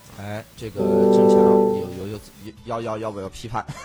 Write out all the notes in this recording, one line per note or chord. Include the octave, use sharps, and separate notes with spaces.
B2 G3 A4